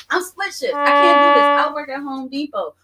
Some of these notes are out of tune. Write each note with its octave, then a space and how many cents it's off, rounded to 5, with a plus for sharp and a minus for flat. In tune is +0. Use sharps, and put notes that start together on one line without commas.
D4 -40